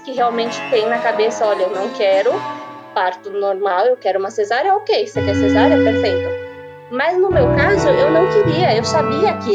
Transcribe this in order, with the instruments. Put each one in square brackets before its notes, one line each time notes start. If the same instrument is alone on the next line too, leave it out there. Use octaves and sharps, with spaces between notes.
[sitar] F#2
C#3
D#5
A#3
G#2
F4
C4
D4
B2
[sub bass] F#2 [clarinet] C#4 [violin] B4
[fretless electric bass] F1 B1 E2 [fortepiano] E3 D4 F#4 [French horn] E4
[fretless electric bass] D#3 [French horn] A3 [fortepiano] F#4 A4 [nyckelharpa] B4 A#5
[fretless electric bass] C3 D#3 A3
[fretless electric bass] G2 [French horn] A3 [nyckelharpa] E5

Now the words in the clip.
que realmente têm na cabeça, olha, eu não quero parto normal, eu quero uma cesárea, ok, você quer cesárea, perfeito. Mas no meu caso, eu não queria, eu sabia que